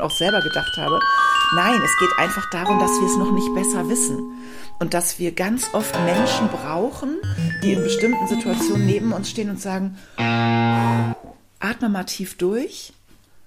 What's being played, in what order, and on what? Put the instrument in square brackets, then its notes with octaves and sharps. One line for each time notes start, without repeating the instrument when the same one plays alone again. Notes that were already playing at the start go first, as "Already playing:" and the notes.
[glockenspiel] G7
F#6
F#6
F#7
C#6
G6
D6
F7
F#6
A#6
B6
D#6
[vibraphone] B3 G#4 [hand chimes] G#5 C6
[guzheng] A4
C#3
C3 F3 G#3 E4 A5
A2 D#4 E5 A5
C4 F#4 B4
[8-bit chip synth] G2
E3
A6
G3
A#4
C7
A5
A#3
A#3
E4
B2
[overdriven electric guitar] A#2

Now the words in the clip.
auch selber gedacht habe. Nein, es geht einfach darum, dass wir es noch nicht besser wissen und dass wir ganz oft Menschen brauchen, die in bestimmten Situationen neben uns stehen und sagen, atme mal tief durch.